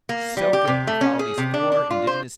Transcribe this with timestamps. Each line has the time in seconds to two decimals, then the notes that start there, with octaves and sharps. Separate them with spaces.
0.09 A#3
0.37 G3
0.53 G4
0.67 C3
0.87 A3
1.01 C#4
1.19 G#4
1.38 C3
1.54 D4
1.72 D4
1.91 F4
2.07 C5